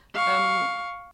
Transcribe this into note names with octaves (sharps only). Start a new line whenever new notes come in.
F5 C#6